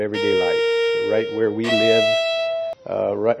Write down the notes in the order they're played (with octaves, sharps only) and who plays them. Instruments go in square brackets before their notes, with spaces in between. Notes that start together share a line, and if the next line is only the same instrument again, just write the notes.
[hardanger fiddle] A#4
E5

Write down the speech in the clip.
everyday life, right where we live, uh, right,